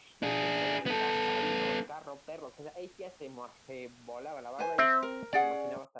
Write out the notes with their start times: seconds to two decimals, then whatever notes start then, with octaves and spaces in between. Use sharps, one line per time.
0.23 D4 G#4
0.86 B3 A4
4.59 B4 C5 G#5
4.78 C4 C5 E5
5.03 A#4
5.33 C#4 G#4 D5 F#5